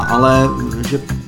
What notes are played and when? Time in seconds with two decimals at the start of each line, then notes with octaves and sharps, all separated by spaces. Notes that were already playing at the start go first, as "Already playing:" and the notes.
0.02 F#6
0.12 D6
0.22 C6